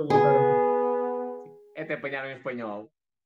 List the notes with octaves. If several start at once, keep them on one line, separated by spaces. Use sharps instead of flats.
B3 G#4